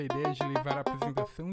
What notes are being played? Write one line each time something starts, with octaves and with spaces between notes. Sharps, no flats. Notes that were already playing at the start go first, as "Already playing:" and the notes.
F4
F#4
F4
D#4
C#4
C4
A#3
G#3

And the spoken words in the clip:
a ideia de levar a apresentação